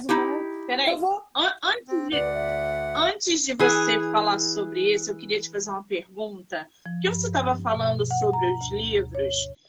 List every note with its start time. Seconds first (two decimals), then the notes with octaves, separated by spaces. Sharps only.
0.09 D#4 E4 G4
1.88 C4
2.12 D2 B4 D5 F#5
2.33 E5
3.59 E3 G#4
6.86 F3
7.08 G2
7.75 B2
8.11 F#5
8.33 A#5
8.61 D2
9.15 C#5